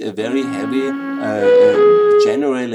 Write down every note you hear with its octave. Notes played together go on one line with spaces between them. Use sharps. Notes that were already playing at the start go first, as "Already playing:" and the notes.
C#4
B4
G#4